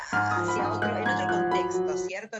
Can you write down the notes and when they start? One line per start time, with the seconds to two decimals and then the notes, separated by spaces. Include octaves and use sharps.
0.13 G#2 F6
0.31 D#6
0.36 F3
0.48 B5
0.59 G#2
0.65 D#6
0.82 G#3 F#6
1.06 G#2 G#6
1.29 F3 F#6
1.51 F#3 B5
1.74 F#3